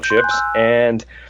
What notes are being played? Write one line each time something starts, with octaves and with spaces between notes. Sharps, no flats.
G6
C6
F#6
G#5
E6